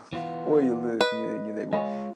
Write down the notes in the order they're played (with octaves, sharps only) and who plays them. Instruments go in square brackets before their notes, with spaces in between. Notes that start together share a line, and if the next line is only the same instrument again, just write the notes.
[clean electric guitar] E3 B3 F4
[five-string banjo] B4 [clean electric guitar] D#5
[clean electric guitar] G#3 F4 C#5 [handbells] D#5 G#5 B5